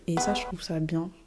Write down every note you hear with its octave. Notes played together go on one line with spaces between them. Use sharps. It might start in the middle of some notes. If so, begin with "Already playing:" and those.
B3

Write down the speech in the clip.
Et ça, je trouve ça bien.